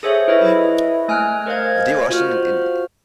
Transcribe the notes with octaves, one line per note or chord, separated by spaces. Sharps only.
G#4 A4 C5 C#5 E5
E4 B4 C#5 D#5 E5
A3 G#5 F6 F#6 D7
A#4 C5 D#5 F5 G#6
F4 F#4 C5 F6